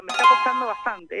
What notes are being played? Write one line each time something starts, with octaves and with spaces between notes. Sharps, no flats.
G#5 C6 D#6 F6